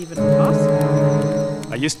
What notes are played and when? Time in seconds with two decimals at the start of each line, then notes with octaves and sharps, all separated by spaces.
0.17 D3 D#3 G#3 C#5